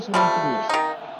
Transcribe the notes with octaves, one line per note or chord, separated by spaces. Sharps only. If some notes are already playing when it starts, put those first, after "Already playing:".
F3 G3 A3
D#3 D#4